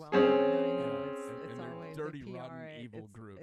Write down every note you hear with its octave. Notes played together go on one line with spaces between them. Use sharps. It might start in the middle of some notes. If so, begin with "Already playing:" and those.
C4 C#4 G#4